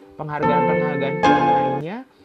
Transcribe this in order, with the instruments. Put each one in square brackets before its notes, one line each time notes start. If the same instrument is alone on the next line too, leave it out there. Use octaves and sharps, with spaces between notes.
[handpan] F3 B3 C5 [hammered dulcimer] A4
[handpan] B3 D4 [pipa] F4 C5 G#5